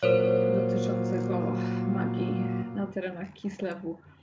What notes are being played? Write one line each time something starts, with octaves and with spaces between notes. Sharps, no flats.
A#2 F#3 F4 A#4 C5 C#5